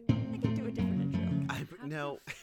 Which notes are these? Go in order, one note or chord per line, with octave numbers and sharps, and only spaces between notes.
A2 A3 C4
A2 A3 C4
F#2 F#3 A#3
C#3
F#2 F3 A3
C#3